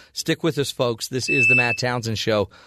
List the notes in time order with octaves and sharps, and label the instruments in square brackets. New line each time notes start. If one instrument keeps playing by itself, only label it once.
[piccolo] E7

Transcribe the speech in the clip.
Stick with us, folks. This is the Matt Townsend Show.